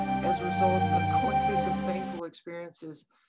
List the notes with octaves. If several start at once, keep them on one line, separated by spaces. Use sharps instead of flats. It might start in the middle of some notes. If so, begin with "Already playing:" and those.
Already playing: C2 C3 G3 D4 G5
G2 D#3 F#3 A#3
D#2 D3 G3 C4